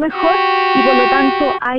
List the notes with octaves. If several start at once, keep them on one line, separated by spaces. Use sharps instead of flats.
F#4 G4